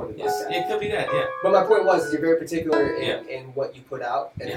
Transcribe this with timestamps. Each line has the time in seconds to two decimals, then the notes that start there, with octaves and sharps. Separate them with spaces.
0.23 G#4 F#5
1.07 C5 C#6 D6 G#6
1.67 A4 F#6
2.72 E4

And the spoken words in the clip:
Yes, like it could be that. Yeah. But my point was, is you're very particular in, Yeah. in what you put out and Yeah.